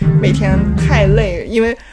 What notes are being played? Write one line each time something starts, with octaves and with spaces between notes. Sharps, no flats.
D3 D#3 G3
D3
G#3 C4
D2
D2 F3 G#3
D2
D#3 G3
D3
G#1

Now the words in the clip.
每天太累，因为